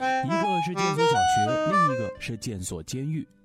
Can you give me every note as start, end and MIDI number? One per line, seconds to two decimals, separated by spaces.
0.01 0.21 60
0.29 0.42 64
0.43 0.64 80
0.75 0.90 55
0.97 1.11 70
1.14 1.44 78
1.46 1.71 63
1.72 1.86 74
1.88 2.10 72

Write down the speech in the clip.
一个是建所小学，另一个是建所监狱。